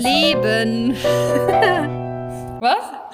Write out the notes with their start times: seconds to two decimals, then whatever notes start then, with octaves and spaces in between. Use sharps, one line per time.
0.04 F#5
0.14 E5
0.22 D5
0.32 B2 C5
1.04 B2 B4 D5
1.28 B4 D5
1.48 F#5
1.53 E5 G5
1.77 B2